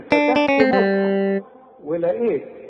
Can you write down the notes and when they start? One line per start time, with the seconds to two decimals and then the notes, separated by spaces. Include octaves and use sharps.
0.12 D4
0.36 D4
0.48 C#4
0.60 C4
0.73 G3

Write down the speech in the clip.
فتحت مصحف ولقيت